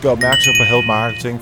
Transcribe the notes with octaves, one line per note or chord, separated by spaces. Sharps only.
A#6
F#7
D#7
D#7